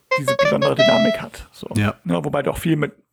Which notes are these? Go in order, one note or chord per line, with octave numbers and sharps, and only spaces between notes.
C5
C#5
C#5
D5
C#5
E5